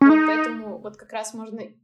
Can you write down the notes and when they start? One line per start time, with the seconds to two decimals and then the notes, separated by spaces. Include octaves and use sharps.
0.01 C#4
0.10 D#4